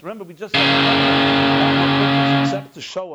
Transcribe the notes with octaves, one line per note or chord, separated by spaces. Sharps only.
C#3 A#3